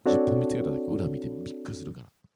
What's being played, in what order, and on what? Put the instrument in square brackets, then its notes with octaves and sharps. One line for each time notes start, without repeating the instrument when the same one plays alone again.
[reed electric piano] C4 D4 F#4 A4 C#5 D5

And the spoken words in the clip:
10本見つけた時、裏見てびっくりするから。